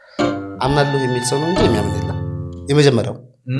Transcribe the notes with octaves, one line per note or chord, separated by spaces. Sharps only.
G2 D4 F4 C5 F5
A3 F#5 G#5 A5
F2 G#2 D3 D#4 E4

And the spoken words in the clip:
አምናለሁ የሚል ሰው ነው እንጂ የሚያምን የለም። የመጀመሪያው